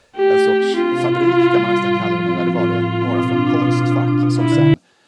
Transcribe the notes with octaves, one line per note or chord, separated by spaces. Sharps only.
A3 G4
A3
A3
C4
D4 F4
C3
C3
C3
A2
G3
G3
A2
F3
F3
C4
F3
A2 F4
A2
A2
C4
B2
D4
D4
B2
D4
B2
D4
B2
D4 E4
D3